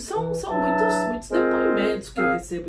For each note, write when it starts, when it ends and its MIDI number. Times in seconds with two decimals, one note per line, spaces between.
0.14 0.38 52
0.48 1.15 40
0.48 1.15 54
0.48 1.15 62
0.48 1.15 76
0.48 1.15 81
1.31 1.96 56
1.31 1.96 60
1.31 1.96 65
1.31 1.96 68
1.31 1.96 70
1.31 1.96 72
2.16 2.32 58
2.16 2.32 60
2.16 2.32 68
2.16 2.32 77